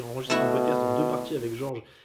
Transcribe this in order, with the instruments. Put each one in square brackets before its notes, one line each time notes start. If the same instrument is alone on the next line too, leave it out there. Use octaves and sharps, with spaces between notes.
[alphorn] B2 [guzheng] A3 E4 F#4